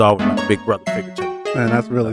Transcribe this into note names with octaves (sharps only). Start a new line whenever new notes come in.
G#3 A3 B3 D4
C#5 A#5 C#6
F#3 E5 C7
F#4 G5
G#4 D#5 E7
A3